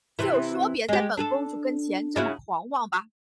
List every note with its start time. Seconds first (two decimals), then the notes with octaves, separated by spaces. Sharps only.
0.19 C3 E3
0.89 G#3 G4
1.17 D4 G#4 A4
2.16 C#3 E4 F#4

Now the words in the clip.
就说别在本公主跟前这么狂妄吧，